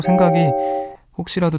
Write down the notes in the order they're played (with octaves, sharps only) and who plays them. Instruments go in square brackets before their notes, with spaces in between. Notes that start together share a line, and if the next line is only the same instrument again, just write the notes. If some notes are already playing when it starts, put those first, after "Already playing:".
[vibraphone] D#4 G4 C#5 F5 G5